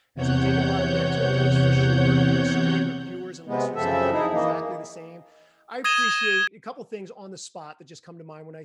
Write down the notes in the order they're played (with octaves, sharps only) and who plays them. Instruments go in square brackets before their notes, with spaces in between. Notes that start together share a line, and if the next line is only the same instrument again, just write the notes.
[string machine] E2 C3 C#5 F#5 G6
[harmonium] C3 G#3 B3
F#2 C#3 F3 C4 A4 E5
D#4 E4 G#4
E3 A#3 D#4
[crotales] D#6 G#6 A#6 D#7 E7 G7